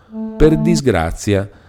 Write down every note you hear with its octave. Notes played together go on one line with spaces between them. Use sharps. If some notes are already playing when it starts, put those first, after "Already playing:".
A3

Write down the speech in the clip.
Per disgrazia,